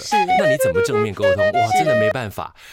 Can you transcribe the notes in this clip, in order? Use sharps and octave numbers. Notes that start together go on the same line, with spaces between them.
G#5
F#5
C#5
D#5
C5
A#4
G#4
C#5
D#5
F5
F#5
D#5